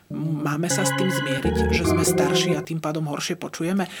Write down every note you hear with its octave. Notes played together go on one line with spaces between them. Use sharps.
D3
C#3 C5 G#5 B5 F#6
D#2 F#3 A3 A#4 G#5
F#2 D#4 E4 F#4 C6 D6
E3 F#3 F#4 C5